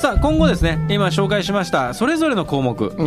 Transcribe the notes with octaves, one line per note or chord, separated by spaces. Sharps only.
C#3
F3
D#3